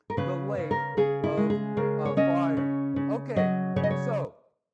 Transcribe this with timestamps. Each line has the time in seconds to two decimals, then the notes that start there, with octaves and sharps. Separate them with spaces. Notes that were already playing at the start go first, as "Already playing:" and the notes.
0.10 A#4
0.17 C#3 B4
0.58 C#3
0.71 A#4
0.97 C#3 G#4
1.24 E4
1.37 G#3
1.50 G#4
1.77 C#3 A#4
2.05 C#5
2.17 C#4 D#5
2.57 C#3
2.96 C#3
3.36 F#3 D#5
3.76 C#3 C#5
3.83 D#5
3.90 C#5